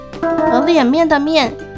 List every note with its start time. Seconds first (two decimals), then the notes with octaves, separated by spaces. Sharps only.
0.23 E4
0.38 D#4
0.47 E4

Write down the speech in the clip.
而脸面的面